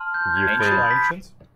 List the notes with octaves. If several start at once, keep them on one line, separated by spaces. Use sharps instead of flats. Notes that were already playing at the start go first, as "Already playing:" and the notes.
Already playing: A5 C6 F6
G6
G#6
B5 D#6 G6 A6
B6